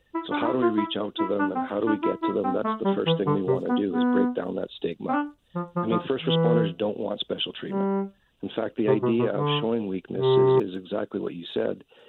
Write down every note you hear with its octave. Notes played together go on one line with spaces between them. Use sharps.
E4
D4
D4
E4
F4
E4
E4
D4
C4
D4
E4
E4
C4
A3
G3
E3
D3
C3
B3
B3
C4
D4
F3
F3
F3
E3
G3
C3
B2
B2
D3
C3